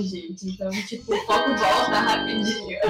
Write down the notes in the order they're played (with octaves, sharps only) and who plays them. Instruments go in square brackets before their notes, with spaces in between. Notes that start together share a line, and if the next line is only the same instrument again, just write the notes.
[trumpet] D#4 [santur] G#4 B4 [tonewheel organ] G6
[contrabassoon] G1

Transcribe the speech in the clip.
gente. Então, tipo, o foco volta rapidinho.